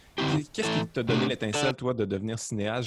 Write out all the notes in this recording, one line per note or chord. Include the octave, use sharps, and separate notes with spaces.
D3 C4 E4 G4
A2 E3 A3 E4 A4
C3 A3 D4 G4
D4 A4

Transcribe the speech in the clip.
Qu'est-ce qui t'a donné l'étincelle, toi, de devenir cinéaste?